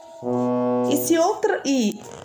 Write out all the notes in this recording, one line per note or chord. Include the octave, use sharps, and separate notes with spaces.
B2